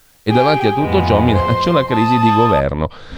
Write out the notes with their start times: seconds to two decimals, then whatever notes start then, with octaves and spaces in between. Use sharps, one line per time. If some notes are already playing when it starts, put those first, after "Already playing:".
0.28 G4 G#4 G5
0.80 F2 A2 G#3 B3
1.31 C5 C6
1.90 A5 D#6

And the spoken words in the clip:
E davanti a tutto ciò minaccio la crisi di governo